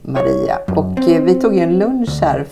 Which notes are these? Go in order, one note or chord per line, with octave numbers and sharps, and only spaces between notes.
C#5
F#2
C4
D2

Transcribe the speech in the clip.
Maria. Och eh, vi tog ju en lunch här